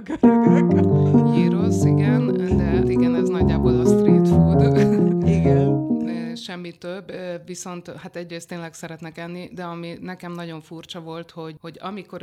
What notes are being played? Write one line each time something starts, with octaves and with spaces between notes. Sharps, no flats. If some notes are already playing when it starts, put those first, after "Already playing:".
A#3
F3
G2
D3
A#3
F3
G2
D3
B3
F#3
C#2
B2
B3
F#3
C#2
B2
G#3
F3
E2
C#3
G#3
F3
E2
C#3
D#4
A#3